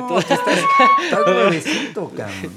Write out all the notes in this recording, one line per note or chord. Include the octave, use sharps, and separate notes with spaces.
B4
C#6
D5